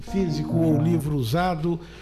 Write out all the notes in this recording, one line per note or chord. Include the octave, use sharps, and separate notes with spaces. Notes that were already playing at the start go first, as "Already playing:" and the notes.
A#3
D#3
A#2
A#2